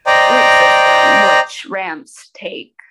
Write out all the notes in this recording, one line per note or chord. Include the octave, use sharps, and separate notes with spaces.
C5 D5 D#5 G5 A#5